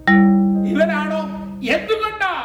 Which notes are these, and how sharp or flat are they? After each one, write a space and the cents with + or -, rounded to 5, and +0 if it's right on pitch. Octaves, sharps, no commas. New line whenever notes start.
G3 +0 E4 +20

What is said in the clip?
ഇവരാണോ? എന്തുകൊണ്ടാ